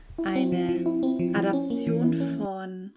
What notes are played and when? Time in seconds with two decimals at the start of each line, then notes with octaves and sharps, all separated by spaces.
0.18 E4
0.36 C4
0.52 F3
0.69 F3
0.86 E4
1.03 C4
1.19 F3
1.37 F3
1.53 C#4
1.70 A#3
1.87 E3
2.04 E4
2.20 C#4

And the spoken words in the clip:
eine Adaption von